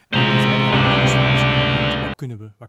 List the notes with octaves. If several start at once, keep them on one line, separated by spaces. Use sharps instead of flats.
A1 C3 G#3 F4 C5 A#5
C#2 G2 A3 D4 G4